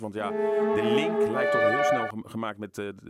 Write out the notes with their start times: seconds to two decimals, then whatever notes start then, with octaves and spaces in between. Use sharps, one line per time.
0.21 A3 G#4
1.35 D5 F#5